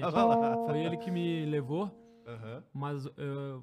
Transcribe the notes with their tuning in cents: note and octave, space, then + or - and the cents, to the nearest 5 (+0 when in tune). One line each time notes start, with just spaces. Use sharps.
A#3 -15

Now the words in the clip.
tava lá. Foi ele que me levou. Aham. Mas eh,